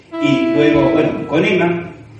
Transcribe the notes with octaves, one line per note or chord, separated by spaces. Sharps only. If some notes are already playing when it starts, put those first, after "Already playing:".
E4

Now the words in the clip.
y luego, bueno, con Emma,